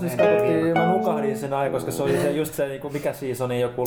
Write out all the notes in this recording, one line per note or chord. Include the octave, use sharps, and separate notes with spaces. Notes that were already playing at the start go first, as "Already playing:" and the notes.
G#4 D#5
A3 F#5
E2
F3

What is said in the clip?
katsottiin, mä nukahdin sen aika, koska se oli se, just se niinku, mikä seasonin joku